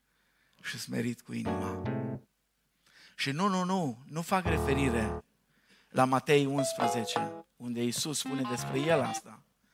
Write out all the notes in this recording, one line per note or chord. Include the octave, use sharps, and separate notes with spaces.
F#2 A3 A#3 D4 F#4 G#5
A2 C3 G#3 A3
D#1
E5
F#3 F#4 G#4 A4 B4 F5
E3 G#3
C4
G#5 C6
C#2
E4 F4
G#2 E5
E4 G5